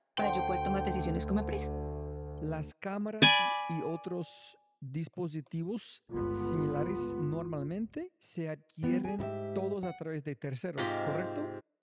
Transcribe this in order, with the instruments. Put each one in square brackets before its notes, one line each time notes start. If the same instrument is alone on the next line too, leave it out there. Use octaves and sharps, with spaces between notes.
[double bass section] D2 [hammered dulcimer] D3 C5 [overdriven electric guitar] G5
[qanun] D5 G#5 B5
[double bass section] G1 C#2 B3 [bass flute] F4
[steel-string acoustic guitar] G3 B3
G#4 G#5
G#2 E4 G4 E5
F#5
[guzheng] G#2 G4 [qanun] C3 F4 D#5